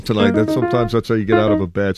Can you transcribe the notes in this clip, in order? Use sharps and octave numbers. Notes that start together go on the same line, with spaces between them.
A#3
D#4
D#4
F4
F4
D#4